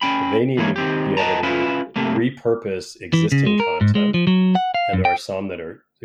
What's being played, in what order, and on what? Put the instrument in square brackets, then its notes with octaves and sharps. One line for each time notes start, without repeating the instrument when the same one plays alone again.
[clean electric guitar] C#4 G5 B5
D3 E3 A#3 C#5
D#3 C4 G4
B4 D#5 G5 A5 A#5
C#4 E4 F4 B4
C3 A3 A#3
E3
C#3
G#3
A#4
G#2
G#3
F3
F#3
F#5
F5
F#2
G5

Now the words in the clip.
they need to be able to repurpose existing content. And there are some that are,